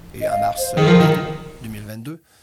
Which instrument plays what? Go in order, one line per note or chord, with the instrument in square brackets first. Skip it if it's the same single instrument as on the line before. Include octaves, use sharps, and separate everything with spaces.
[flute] D#5
F5
C5
[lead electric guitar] D#3 [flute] G#4
[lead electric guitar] F3 [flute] A#4
[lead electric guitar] D#3